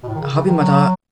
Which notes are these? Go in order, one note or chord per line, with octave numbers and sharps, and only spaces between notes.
B2
A2
D#3
C#3
C#3
D#3
F#3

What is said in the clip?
habe ich mir da